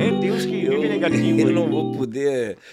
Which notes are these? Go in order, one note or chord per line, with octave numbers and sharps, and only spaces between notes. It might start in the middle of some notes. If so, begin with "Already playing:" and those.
Already playing: D3 G3 B3 B4
G4
F#4
E4
E4
D4
E4
B2 A3 C4 D4
E4
D4
E4
G4